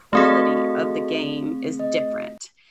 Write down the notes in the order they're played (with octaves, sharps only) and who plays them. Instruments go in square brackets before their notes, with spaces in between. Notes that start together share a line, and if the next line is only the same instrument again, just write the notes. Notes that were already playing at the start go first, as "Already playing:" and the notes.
[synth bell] A3 C4 G#4 [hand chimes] F#4 A4 D#5
[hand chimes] D#5